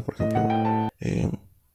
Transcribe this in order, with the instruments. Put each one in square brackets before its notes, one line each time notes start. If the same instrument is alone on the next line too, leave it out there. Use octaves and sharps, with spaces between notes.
[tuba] A2 [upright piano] D#5
[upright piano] F#5
G5
A5